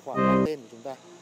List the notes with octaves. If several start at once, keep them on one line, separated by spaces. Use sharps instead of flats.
C2 C3 G3 C5 D#5